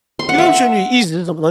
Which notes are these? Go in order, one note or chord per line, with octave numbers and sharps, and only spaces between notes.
C6
F#5
E5